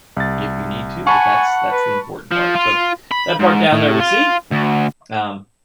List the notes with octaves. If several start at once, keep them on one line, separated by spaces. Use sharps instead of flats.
C2 A6
F#5 G#5 A5 B5 C#6
B4
F3
F4
B5
G#2
A2
F4
D2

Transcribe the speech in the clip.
if you need to, but that's that's the important part. So that part down there we see. Um,